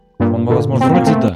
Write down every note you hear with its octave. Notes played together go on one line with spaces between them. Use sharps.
G2 A#2
A#2 D3
C4
A#3
A3 C4